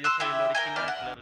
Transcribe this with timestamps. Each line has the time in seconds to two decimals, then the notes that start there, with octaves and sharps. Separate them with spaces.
0.04 C6 D#6 E6 F#6
0.20 E4 G4 E5
0.55 A#4 G5 G#5
0.76 B3 D5 F6
0.88 F#5